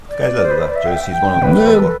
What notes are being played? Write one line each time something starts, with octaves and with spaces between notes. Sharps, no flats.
D5
C5
B4
D5
E5
G5
G5
G5
B4
A4
B4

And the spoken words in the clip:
Така излезе, да, че си изгонен от Не, отбор.